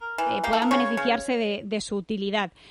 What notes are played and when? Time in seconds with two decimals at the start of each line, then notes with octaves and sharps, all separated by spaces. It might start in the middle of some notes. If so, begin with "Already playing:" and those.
Already playing: A#4
0.18 E3
0.44 A#3 G4
0.53 A4
0.62 A#4
0.71 C#3 C#5
0.97 C#3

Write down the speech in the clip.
eh, puedan beneficiarse de, de su utilidad.